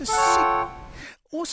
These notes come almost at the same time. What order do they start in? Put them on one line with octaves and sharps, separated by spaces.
A4 F#5 C#5 G5 F4